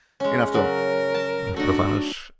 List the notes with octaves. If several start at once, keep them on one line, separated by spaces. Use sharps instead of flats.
G#3 C#4
C#3 F#3 A#4
A5
A3 D4 D#4 F#4